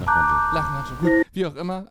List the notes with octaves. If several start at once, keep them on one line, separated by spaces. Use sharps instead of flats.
A5 A#5 D6 F#6 G6
E4 C5 A#6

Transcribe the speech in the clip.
Lachmajun. Lachmajun. Gut, wie auch immer.